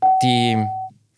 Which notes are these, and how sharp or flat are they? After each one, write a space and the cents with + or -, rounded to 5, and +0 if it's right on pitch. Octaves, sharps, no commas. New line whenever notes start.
F#5 +35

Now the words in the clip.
die,